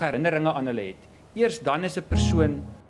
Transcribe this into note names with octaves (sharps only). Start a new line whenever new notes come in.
E2 A#2 G#3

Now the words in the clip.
herinneringe aan hulle het. Eers dan is 'n persoon